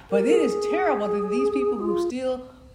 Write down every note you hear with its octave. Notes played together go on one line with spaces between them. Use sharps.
A#4
G#4
F4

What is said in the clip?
But it is terrible that these people who still